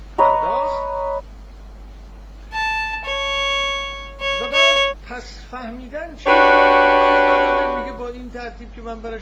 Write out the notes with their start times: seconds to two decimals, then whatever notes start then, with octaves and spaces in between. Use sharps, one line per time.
0.18 B4 C#5 D#5 A#5
2.53 A5
3.06 C#5
4.20 C#5
4.52 C#5
6.27 D4 F#4 G4 B4 C#5